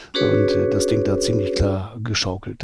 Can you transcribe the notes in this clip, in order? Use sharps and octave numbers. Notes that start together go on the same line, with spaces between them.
C#4 D4 F#4 G#4 B4 C#5